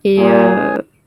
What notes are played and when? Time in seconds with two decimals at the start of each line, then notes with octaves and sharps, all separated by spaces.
0.18 A#2 G#4